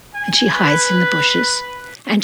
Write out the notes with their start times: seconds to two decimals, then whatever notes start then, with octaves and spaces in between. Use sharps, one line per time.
0.14 G#5
0.54 B4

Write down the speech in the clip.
and she hides in the bushes and